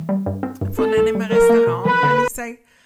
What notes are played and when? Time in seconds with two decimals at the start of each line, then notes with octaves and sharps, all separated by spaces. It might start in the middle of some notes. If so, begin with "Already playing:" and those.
Already playing: E3
0.09 G3
0.26 G2
0.43 C4
0.61 G2
0.79 C4 A4
0.97 C2
1.15 G3
1.32 F#3 A#4
1.49 A#3
1.67 B2
1.85 F3 B4
2.03 D3